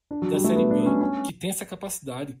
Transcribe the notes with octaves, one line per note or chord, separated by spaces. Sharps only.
D4
F#3
G3
A3
B3
D4
B3
C#4
C#4